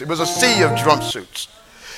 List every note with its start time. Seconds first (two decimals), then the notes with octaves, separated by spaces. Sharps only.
0.19 F3 C5
0.36 F3
0.45 A#4
0.53 A#2
0.70 A#3 A#4
0.88 D#4